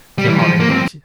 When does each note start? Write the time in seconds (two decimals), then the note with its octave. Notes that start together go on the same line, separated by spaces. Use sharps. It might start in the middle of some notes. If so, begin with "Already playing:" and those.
0.18 G3
0.29 E3
0.39 F3
0.60 A#3
0.70 C4